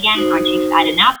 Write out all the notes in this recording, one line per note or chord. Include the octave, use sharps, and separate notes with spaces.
D#4 F#4 C5